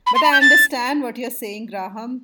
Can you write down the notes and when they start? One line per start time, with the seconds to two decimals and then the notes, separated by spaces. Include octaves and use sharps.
0.06 B5
0.15 C6
0.24 B5
0.32 G6
0.41 A6